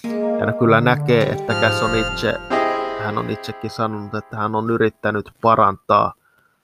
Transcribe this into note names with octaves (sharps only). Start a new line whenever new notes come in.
G#3 A#3
D3
G3
G#2 F3 F6
F1
C4 E4 G4 G#4 D#5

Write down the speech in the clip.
Ja ne kyllä näkee, että Käs on itse, hän on itsekin sanonut, että hän on yrittänyt parantaa